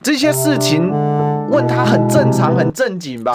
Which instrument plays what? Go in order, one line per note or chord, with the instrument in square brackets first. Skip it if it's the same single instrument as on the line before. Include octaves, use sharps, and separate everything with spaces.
[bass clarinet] C3 [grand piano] E5
[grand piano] D4
[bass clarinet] D3 [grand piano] G#3
[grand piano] A4
[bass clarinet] B2 [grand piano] E4
[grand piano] G#3
C3
B3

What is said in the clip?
这些事情问他很正常，很正经吧？